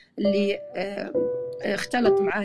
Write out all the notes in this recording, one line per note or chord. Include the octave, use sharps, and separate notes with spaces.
D5
B4
G4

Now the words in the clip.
اللي اختلط معاه.